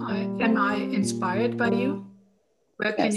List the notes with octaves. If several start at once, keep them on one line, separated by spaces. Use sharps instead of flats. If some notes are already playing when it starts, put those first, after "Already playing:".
Already playing: A#2
G3
C4
G3
A#2
A#2
G3